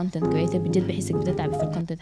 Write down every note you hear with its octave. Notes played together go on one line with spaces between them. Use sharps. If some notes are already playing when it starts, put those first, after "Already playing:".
G#1 G2 F3 C4 F4 G#4
G#1 G2 F3 G#3 D4
F1 D#2 D3 F3 G#4
G4
G#4
F5
D#3 G#3 D4 D#5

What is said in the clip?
content creator بجد بحسك بتتعبي في الكونتنت